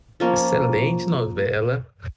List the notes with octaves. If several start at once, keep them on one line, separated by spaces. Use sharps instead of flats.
F3 A#3 C#4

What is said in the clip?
Excelente novela,